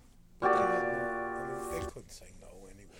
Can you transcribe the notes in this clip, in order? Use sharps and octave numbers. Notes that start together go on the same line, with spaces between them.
A#2 F#4 G4 D5